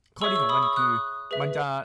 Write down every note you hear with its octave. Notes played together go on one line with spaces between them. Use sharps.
G#4 C#5 E5 C#6 E6
C#6 E6
B5 D#6
C#6 E6
D#6 F#6
G#4 B4 E5